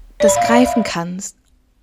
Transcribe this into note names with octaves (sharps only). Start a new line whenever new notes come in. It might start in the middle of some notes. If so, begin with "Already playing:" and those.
D5
B5
F5
E5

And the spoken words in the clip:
das greifen kannst,